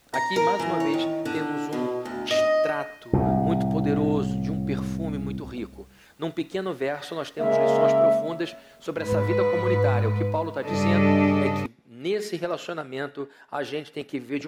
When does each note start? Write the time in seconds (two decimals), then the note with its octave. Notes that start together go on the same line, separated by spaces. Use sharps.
0.14 A#5
0.36 A#4
0.59 E3
0.80 C#5
0.94 D#3
1.25 D3
1.73 B2
2.05 D2
2.31 D#5
3.13 C2 A2
7.39 C#3 G#3 A#3 E5
8.97 G#2 B4
10.64 G2 C#3 G3 D4 A4 D#5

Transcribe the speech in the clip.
Aqui, mais uma vez, temos um extrato muito poderoso de um perfume muito rico. Num pequeno verso, nós temos lições profundas sobre essa vida comunitária. O que Paulo está dizendo é que nesse relacionamento a gente tem que viver de